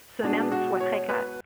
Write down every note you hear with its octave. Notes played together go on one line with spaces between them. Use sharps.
B2 G#3 D4
F#4
C#5
B4